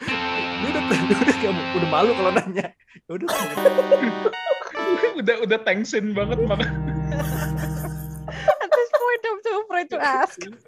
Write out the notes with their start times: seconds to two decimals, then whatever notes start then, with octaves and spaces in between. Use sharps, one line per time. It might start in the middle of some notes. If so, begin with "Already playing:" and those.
0.08 C4 A4
3.33 E5 G#5
3.57 G3 D#4 F#4
4.33 F#5 A#5
4.75 E4 A4 D5
6.16 C2 D#3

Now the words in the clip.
Dia udah dia udah gak, mau- udah malu kalau nanya. Ya udah. udah udah tensin banget maka At this point, I'm too afraid to ask.